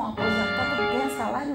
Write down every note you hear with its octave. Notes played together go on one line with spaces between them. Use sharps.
F#2 G#4 D5 F5
G#4